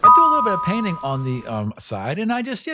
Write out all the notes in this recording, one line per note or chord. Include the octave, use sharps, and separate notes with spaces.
B5 D#6